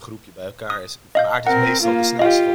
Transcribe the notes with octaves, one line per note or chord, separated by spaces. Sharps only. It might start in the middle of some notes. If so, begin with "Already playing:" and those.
D#6
D#5 F5 G6
C4 A#4 F#5
A#3 F4
F4 G4 D#5 F5